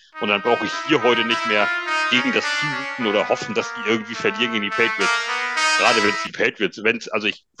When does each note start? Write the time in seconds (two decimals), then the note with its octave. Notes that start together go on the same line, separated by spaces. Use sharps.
0.15 D#4
0.44 D#4
0.72 E4
1.01 D#4
1.29 E4
1.58 F4
1.86 D#4
2.15 C#4
2.43 D4
2.71 C#4
3.00 B3
3.29 B3
3.56 A#3
4.14 A3
4.71 A3
4.99 A#3
5.27 B3
5.56 D#4
5.84 E4